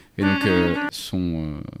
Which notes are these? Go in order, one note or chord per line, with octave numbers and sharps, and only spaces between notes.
C#4 D4
D4
D#4
D4